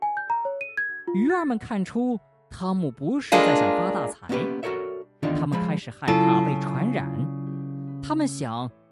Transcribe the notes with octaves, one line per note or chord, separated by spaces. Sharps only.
G#5
G6
A#5
C#5
D#7
G#6
F4
A6
G#3 A#3 D4 F4
A#3 B3 C#4 D#4 G4 B4
F#4 A4 A#4 C#5 E5
E2 D3 D#3 D4 D#4 F4
F3 G#3 C5 B5
C#3 F#3 E4 F4 A4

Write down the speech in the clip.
鱼儿们看出汤姆不是在想发大财，他们开始害怕被传染，他们想